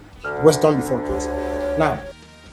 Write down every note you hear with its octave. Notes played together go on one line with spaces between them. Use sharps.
D2 D3 F6
C#2 G4 C#5